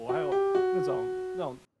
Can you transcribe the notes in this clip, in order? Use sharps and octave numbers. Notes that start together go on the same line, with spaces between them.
F#4
G4
F#4